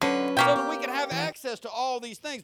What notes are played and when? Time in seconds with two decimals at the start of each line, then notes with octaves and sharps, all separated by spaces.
0.01 D3 F#3 C#4 B4
0.37 B2 A#3 C#4 G5
0.56 G4
1.11 E3